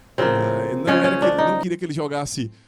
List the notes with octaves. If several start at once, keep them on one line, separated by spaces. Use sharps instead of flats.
C#3 F3 A#3 C4
C#3 F3 G#3 C#4
C#4
D4
D#4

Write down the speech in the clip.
uh, não era que ele não queria que ele jogasse